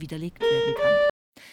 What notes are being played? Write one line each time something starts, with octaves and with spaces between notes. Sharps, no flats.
A#4
D5